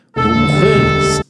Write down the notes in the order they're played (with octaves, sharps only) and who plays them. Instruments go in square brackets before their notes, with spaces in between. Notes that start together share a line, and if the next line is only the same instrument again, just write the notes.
[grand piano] E1 [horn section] A4
[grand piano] D2
G3
E1
G3